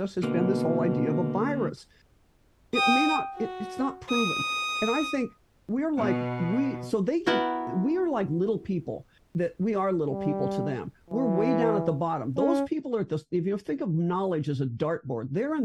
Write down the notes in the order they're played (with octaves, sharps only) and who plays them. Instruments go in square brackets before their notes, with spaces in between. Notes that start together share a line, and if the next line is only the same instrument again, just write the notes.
[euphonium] B2 [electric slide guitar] D3 A#3
[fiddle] G5 D#6
F#4
D#6
[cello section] B2
[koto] B3 E4 F#4 A#4
[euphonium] G3
E3
C#4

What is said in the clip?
us has been this whole idea of a virus. It may not, it, it's not proven. And I think we're like, we, so they give, we are like little people that we are little people to them. We're way down at the bottom. Those people are at the, if you think of knowledge as a dartboard, they're in